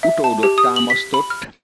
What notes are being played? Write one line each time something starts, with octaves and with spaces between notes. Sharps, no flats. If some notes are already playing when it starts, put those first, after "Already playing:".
E5
A5
G4
D#6
F#7
B6
B5
F6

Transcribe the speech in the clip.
utódot támasztott,